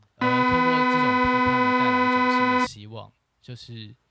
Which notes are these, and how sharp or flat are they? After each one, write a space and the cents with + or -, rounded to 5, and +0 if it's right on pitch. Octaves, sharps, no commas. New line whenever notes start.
B3 +35 B4 +10